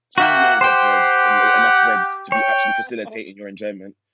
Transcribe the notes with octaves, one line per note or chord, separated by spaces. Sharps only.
A#3 F#4 E5 F#5 G5
G4 C5 F#5 G5
C#5 G5